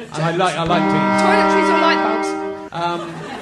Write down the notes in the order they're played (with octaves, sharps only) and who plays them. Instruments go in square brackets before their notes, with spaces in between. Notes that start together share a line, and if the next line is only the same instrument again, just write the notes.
[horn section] G3 D#4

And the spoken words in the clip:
And I like I like peas. Toiletries or light bulbs? Um,